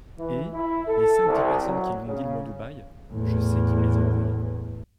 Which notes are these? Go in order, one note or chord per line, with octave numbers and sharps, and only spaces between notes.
E3
E4
A4
C2
F#3
C#3
E2 A2